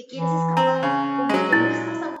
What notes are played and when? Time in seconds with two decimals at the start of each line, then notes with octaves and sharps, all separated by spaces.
0.15 E3
0.57 C4 A#5
0.83 C#3 C#4
1.29 F#3 G#3
1.53 A#2 E4